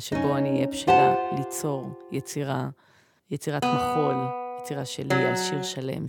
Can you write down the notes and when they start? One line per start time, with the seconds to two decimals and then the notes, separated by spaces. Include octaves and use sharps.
0.12 C#4 D#4
0.87 F4 G4 C5 F#5 A5
3.62 B3
5.10 F#3